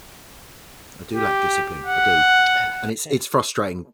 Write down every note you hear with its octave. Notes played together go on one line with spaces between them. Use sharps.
G4
F#5